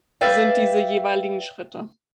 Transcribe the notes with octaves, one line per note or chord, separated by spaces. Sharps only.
B4 D5 E5 F5 G5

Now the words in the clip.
sind diese jeweiligen Schritte?